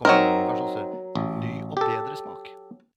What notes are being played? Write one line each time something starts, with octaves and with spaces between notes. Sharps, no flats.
F#3 C4 D#4 A#4
A1
G4 A4